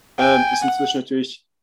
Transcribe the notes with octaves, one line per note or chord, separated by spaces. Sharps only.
G5 G#5
F#5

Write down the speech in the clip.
Äh, ist inzwischen natürlich